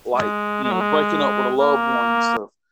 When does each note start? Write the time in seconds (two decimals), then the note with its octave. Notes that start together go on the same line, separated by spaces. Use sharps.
0.15 G#3
0.64 G#3
0.72 F#3
0.81 G#3
1.60 A#3